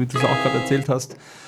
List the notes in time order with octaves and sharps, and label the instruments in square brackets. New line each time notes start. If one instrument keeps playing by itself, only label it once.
[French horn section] D#3 E3 C4 [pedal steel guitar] G#4 G#5 [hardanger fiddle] E5 F5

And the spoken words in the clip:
wie du es auch gerade erzählt hast,